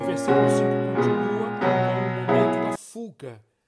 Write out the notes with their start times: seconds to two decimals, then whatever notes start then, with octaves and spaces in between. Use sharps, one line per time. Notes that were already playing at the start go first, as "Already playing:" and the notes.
Already playing: A#2 A#3 C#4
0.28 B2 G#3 C#4 F#4
0.95 A#2 G#3 B3
1.61 B2 F#3 B3
2.28 F#3 B3 E4 G#4